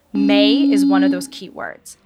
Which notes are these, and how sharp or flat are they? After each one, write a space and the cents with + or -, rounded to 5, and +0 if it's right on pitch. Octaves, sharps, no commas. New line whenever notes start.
C#4 +15